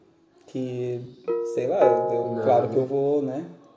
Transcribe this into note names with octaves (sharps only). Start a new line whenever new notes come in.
F4 A#4
F#4 A#4 C5 D#5 G#5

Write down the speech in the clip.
que, sei lá, eu, eu- Nami. claro que eu vou, né,